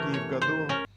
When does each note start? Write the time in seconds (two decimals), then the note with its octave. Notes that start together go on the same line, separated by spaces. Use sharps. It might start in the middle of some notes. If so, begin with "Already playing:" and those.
Already playing: C3 E3 A3 C#4 A#4
0.14 C#5
0.42 C5
0.69 C#4 A#4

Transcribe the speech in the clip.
дней в году–